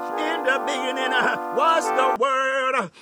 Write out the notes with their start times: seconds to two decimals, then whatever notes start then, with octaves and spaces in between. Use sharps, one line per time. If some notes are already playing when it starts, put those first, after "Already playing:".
Already playing: B3 D4 F4
0.10 G#4 A#4
0.54 G4 A4
0.97 G4 A4
1.83 G4 A4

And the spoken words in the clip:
in the beginning uh, was the Word.